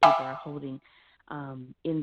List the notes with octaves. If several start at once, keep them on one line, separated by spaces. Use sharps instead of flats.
E5 G5 G#5 B5 D6 E6